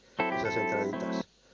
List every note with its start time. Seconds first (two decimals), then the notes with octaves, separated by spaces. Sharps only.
0.19 F#3 C4 E4 A4
0.32 G4
0.45 A4
0.93 F#3 A3 C4 E4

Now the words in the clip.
esas entraditas.